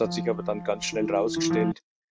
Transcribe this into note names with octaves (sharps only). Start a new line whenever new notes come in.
F3
E3
E3
F3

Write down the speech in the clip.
hat sich aber dann ganz schnell rausgestellt,